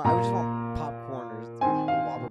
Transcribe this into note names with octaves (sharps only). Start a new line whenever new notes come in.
A#2 A#3 A#5
D#3 C4 G#5
F5